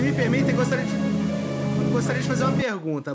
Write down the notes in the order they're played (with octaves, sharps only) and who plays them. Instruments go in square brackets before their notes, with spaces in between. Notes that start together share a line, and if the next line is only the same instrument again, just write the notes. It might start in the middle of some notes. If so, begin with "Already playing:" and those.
Already playing: [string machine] F2 C#3 E3 G#3
C#5
D5
C#5